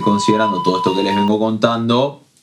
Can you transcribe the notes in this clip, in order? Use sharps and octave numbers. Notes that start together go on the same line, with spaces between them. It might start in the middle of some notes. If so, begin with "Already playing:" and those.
Already playing: B5
A#5
A#5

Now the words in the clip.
considerando todo esto que les vengo contando,